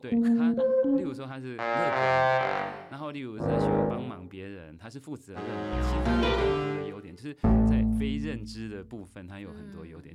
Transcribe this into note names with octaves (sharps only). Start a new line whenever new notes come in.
A#3
C5
C#4
A#2
C3
G1
G#1 C#2 A#2
G#2 F#3
B1
A#2 F3 G3 F4
G4 A#4 B4
D3 G4
A1 A2